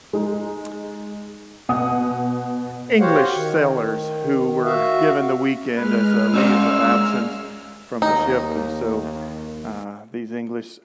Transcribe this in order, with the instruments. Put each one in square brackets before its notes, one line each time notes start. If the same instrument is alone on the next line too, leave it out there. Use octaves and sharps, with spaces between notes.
[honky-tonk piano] G#3 D#4
B2 F#5 D#6
[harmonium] F#4 G4 C5 C#5 F5 F#5
D#3
F#4 E5 F5
[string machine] G#3 F6 [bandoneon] B4
[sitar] F#2 A#2 C5 [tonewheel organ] C#4 [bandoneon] E6
[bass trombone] D#2 [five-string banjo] D#4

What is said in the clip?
uh, English sailors who were given the weekend as a leave of absence from the ship, and so uh, these English